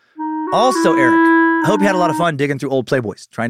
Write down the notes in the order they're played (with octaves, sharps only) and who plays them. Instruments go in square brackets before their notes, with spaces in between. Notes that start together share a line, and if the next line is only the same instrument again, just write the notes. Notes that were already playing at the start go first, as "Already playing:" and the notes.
[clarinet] D#4
F#4
E4
D#4
D4
D#4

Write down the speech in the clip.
Also, Eric, I hope you had a lot of fun digging through old Playboys, trying